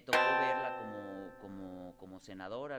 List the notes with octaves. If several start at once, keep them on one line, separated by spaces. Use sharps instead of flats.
B2 C4 G5 A5